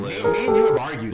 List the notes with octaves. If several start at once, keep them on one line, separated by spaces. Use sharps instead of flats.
G#4 A#4
G4 A4